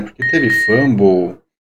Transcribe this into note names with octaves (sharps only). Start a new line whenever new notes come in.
A#6
A#6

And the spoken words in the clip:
Porque teve fumble,